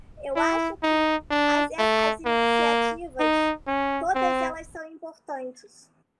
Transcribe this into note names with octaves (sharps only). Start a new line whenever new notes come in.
E4
D#4
D4
A3
A#3
D#4
C#4
C4